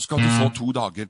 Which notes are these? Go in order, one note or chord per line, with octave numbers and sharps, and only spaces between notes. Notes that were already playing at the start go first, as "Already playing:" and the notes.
A#2